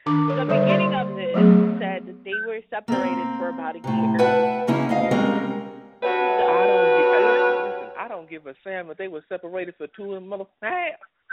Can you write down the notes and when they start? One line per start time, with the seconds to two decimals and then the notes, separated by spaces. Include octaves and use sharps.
0.06 D#3 D4 D6
0.28 A#4 C#5
0.48 D3 G3 C5 E5
0.66 A#3 G4 D5 C6
1.34 F#3 A3 B3 G#4
2.88 A#3 C4
3.84 A2 C3
4.19 B4 E5 F#5 G5 A5
4.67 C#3 A#3 C#4 E4
4.89 D2 D#5 F5
5.11 G3 G#3 C4 C#4 A#4
6.03 G2 C4 F#4 B4 C#5